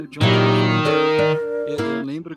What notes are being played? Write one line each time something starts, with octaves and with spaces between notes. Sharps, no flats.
A#2 D#3 F#3 E4 G4
C#4 D4 A4 A#4
D4
A#3 E4 A#4